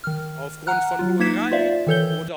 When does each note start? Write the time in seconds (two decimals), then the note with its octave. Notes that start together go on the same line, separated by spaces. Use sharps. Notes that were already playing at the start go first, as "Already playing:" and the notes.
0.04 D#3 F6
0.67 F#5 A#5 F6 F#6
0.99 F#3 F4
1.20 A#3 D#4 G#6 B6 E7
1.51 F4 C5 D5 E5 F5
1.87 D#3 E3 A4 C#5 G6 G7